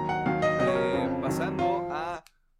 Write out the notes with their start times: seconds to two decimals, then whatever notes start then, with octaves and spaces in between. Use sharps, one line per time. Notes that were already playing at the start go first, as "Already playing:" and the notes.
Already playing: D#2 D#3 F#3 A#5
0.09 F#5
0.25 D#2 D#3 F#3 F5
0.42 D#5
0.59 C#2 B2 F#3 D#5
0.67 C#5
0.75 A#4
0.93 F2 C#3 F3
1.25 F2 D#3 F#3
1.59 F4
1.61 F3